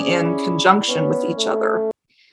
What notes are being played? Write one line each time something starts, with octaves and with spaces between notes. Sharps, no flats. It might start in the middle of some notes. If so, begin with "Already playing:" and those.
Already playing: C#4 G#4 D5
E4
B3 C#4
A3